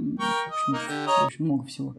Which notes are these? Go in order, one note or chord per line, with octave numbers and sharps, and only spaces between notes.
A#4 G5 C#6
D#5
A#3 D#4 A#4
D3 G4
C#5 D#5 A#5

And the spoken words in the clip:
в общем, в общем, много всего.